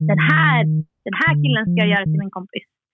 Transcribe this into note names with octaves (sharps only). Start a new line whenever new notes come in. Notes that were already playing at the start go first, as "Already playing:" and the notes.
Already playing: D#3
D3
F3
D#3